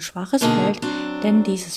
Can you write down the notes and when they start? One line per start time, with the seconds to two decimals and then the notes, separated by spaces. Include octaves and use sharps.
0.41 B2 D3 A#3 D#4 E4 G#4
0.82 F#3 C4 D4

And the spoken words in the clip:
schwaches Feld, denn dieses